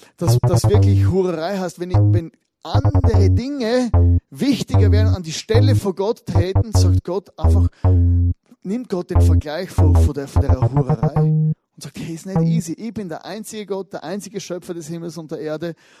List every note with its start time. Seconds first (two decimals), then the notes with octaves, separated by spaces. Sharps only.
0.27 A#2
0.33 B2
0.43 B2
0.53 A#2
0.64 A2
0.74 G2
1.94 G#2
2.74 G#2
2.84 G#2
2.95 F#2
3.04 F2
3.14 F#2
3.94 F2
4.74 G2
4.81 F#2
4.90 F2
4.97 F#2
5.54 G#2
6.35 G2
6.55 G2
6.75 F#2
7.44 E2
7.55 F2
7.84 F#2
7.95 F2
9.15 F2
9.78 F#2
9.87 F2
9.95 E2
10.36 F2
10.49 F2
10.62 A#2
10.76 D3
10.89 D#3
11.03 D#3
11.16 D#3
12.35 E3